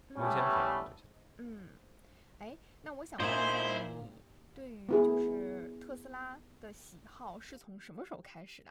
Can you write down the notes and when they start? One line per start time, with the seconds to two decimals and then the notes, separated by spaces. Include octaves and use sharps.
0.17 E3 G3 A3 B3 C#4
3.20 A#2 D#4 E4 C5 G#5
4.89 B3 E4 G#4